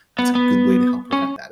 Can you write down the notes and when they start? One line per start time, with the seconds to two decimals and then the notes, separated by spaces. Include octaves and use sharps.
0.19 B3
0.35 B3
1.13 C#4